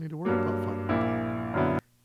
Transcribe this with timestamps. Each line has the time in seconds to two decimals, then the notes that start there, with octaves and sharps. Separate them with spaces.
0.25 G2 F#3 A#3
0.89 A#1 A#2 A#3 E4
1.54 F#2 D3 F#3 B3 E4